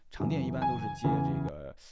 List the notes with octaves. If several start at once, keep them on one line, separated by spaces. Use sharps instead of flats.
F#2 C#3 E3
G#5
E2 C#3 E3